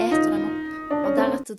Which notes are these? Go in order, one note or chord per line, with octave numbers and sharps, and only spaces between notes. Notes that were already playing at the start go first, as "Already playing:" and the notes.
Already playing: F4
D#4
D4
C#4
C4